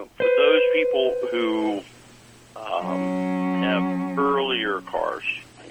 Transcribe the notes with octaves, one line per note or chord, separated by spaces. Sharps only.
B4 C5
F#3 C#4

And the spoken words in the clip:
know, for those people who um, have earlier cars, you